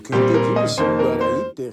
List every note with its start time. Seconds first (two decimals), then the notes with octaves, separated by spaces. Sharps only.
0.12 A#2 G3 C4 G4
0.34 A#4
0.56 D#5
0.78 F2 D#3 A#3 C5
0.99 A#4
1.21 C5